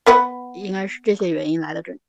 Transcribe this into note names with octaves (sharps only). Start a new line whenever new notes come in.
B3 B4 F#5